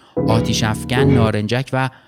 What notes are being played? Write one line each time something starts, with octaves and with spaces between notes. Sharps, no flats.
D#2 C#3 F3 B4
F#1 F#2 C#3 F#3 G#4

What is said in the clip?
آتیش افکن، نارنجک و